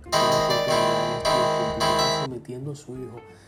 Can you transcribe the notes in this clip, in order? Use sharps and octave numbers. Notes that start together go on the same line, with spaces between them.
D#3 G#3 C4 E4 D#5
D#5
D5
D#3 G#3 C4 E4
D#3 G#3 C4 E4
D#3 G#3 C4 E4
E5